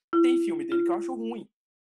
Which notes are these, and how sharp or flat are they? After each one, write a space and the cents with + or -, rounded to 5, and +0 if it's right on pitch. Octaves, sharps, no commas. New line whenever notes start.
E4 +35
F4 -35